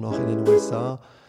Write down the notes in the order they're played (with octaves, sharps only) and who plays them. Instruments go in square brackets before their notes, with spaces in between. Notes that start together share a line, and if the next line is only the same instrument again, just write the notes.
[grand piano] G#3 C#4 E4 G4 B4
[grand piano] G#3 C#4 E4 G4 B4 [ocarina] G#4